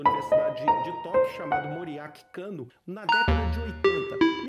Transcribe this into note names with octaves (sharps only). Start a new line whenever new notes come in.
B5
D#5
A#5
C5
F#5
A#5 F#6
D#2
G4
E4